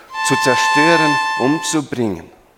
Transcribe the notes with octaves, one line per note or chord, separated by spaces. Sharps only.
A5 C6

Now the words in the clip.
zu zerstören, umzubringen.